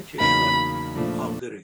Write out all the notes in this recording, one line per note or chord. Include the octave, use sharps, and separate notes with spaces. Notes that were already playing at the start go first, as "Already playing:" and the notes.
E2 C#3 F#3 A#3 D#4 B5
A#2 F3 A3 D4